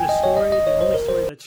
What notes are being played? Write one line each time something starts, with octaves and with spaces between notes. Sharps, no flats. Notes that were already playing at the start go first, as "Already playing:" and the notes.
Already playing: G5 G#5
D#5
C#5
D#5
D#5
C#5
C5
A#4
C5